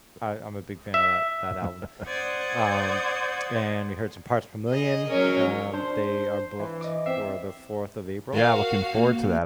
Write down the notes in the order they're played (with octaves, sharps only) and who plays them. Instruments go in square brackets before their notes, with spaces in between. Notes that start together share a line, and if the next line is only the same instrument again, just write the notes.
[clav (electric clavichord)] E5
[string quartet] C5 D5 F#5 D#6 G6 G#6
[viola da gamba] G#4 D#5
[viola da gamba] F#3 A#4 [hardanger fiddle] C#4
[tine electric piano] D4 [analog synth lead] C5
[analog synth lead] E3
[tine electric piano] D#5 D6
[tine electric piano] C4 C7 [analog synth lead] E5
[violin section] F#4 F5 [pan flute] A#4
[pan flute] A#3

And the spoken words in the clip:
I, I'm a big fan of that that album. um, and we heard some parts per million. Um, they are booked for the fourth of April. Yeah, looking forward to that.